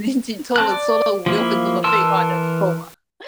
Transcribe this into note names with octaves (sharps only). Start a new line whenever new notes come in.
C4 A5 F#6
D5
F3 A#3 E4
E3 A#4 A5 C6 E6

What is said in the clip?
你紧凑了说了五六分钟的废话叫紧凑吗？